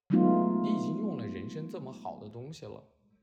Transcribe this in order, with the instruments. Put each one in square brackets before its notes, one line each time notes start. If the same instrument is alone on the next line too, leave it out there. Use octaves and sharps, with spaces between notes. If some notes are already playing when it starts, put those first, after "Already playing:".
[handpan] F#3 G#3 A3 B3 D#4 F4